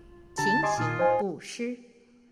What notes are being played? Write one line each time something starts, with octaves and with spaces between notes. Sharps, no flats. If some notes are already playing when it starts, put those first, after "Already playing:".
D3 G4 A5 A#5
D#5 G#5 C6 D6
A#2 D#4 F4 D#6
C5 D#5 G#5